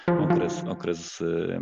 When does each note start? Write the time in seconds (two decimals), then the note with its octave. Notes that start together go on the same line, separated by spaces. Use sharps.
0.08 F3
0.19 D#3
0.30 F3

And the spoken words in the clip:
okres, okres,